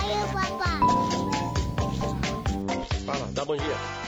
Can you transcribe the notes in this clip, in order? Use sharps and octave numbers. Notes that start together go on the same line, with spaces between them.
A#1 D#2 A#2 B5